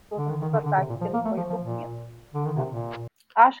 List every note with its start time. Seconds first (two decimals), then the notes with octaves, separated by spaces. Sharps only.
0.18 D3
0.29 D#3
0.42 D#3
0.53 D3
0.66 D3
0.78 C3
0.89 A#2
1.01 F3
1.14 A#3
1.25 A3
1.37 F3
1.50 F3
1.61 A#2
2.34 D3
2.46 D#3
2.57 C3
2.70 A#2